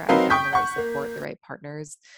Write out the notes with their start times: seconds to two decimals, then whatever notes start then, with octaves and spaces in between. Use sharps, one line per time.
0.09 F#3 C4 D#4 A#4 B4 F5
0.30 G5 C#6 D#6 G6 B6
0.53 F#5 C#6
0.78 A#3